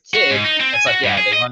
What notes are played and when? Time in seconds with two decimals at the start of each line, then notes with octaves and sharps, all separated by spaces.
0.14 F#4
0.30 G#2
0.44 D#4
0.60 C4
0.74 G#5
0.86 F#4
1.04 G2
1.18 G#4
1.33 D#5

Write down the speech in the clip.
kid it's like yeah they run